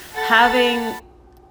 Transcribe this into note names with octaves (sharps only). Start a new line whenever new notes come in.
A4 F#5 A5 B5 A6